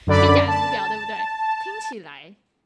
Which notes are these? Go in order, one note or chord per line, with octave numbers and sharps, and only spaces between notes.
F#2 D3 D5 B5
A5